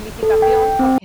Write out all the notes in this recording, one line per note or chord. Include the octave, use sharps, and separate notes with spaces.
A4
G5
G5
C4